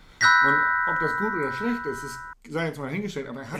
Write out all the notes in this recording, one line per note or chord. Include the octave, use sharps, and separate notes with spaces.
B5 E6 F#6 G6 A#6 B6